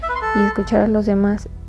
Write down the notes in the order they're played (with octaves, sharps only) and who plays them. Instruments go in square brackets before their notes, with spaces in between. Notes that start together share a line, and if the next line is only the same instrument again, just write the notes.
[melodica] E5
B4
C6
A4